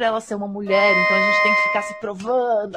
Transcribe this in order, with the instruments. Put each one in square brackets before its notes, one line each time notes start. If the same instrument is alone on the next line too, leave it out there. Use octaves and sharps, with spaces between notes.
[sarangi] D#5 [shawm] C6